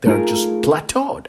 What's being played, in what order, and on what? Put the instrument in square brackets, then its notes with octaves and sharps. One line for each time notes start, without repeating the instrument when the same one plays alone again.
[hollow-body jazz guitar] A3 D#4 F4 G#4 A#4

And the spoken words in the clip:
they're just plateaued,